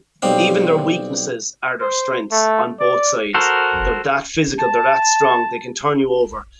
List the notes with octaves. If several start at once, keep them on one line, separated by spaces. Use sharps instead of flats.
B1 G3 C4 F5
C5
A3
D5
F#4 A4 A#4 C5
A5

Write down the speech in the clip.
even their weaknesses are their strengths on both sides. Mm. They're that physical, they're that strong, they can turn you over.